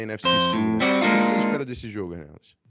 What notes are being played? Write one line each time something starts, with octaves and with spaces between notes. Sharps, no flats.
F2 C5
A2
G3 C4 F#4 D5
G#3 A#3 D4 D#4 F4